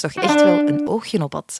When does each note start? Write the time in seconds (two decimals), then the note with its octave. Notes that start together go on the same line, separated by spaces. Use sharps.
0.17 F#4
0.23 F4
0.29 D4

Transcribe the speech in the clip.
toch echt wel een oogje op had.